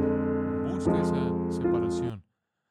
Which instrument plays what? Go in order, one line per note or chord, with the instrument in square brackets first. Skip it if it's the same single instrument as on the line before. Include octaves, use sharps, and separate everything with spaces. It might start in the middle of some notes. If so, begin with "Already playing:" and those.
Already playing: [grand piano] F2 D3 G#3
F2 F3 G#3
F4